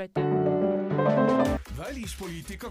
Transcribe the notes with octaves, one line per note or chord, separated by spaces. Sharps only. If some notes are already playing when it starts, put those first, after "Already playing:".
D3 F#4 F#5
F#2
D4
G3
G3
D3
C5
A3 D4 D5
C4 C5
A3
C4 C5
C3 D4 D5